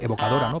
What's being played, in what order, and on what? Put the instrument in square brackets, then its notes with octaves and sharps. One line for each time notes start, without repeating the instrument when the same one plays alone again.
[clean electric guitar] D3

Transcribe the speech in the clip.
evocadora, ¿no?